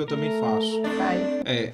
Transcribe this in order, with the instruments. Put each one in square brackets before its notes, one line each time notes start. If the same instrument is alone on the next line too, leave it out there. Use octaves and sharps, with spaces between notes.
[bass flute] A3 [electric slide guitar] A#4
[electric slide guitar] C4 D5 [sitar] D4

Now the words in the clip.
eu também faço. Faz. É,